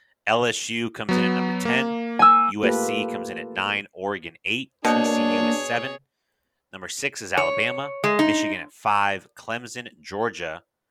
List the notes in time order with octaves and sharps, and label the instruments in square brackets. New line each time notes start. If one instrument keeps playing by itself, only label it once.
[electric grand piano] F#3 B3
A#3
[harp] G#5 E6
[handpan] A3 A#3 F4 G4 A4 B4
[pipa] B2 [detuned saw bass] A#3 [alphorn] D4 [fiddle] G#4 C#5
[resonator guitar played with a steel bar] C#5
G#3
D#4